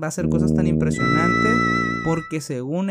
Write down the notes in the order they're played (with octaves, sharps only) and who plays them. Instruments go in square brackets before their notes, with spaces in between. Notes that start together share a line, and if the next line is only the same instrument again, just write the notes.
[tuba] D#2
[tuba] A#1 [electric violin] E6 B6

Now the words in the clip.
va a hacer cosas tan impresionantes porque según